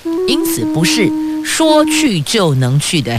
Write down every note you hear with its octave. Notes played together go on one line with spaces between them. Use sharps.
E4
F#4
E4
D#4
E4
D#4